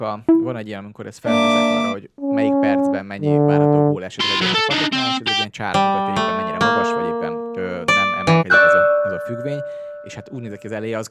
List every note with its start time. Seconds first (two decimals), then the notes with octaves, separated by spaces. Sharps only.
0.29 E4
1.26 A#3 D4 E5 D6
2.20 C#4
3.21 D3
4.20 E4 C6
4.42 F#3 B3
4.55 A4
4.71 D4 D#4
4.92 C4
5.27 G4 G5
5.74 G3
6.16 A3
6.61 A#3
7.88 D5
8.27 E3
8.50 D5 C#6 E6 F#6 G6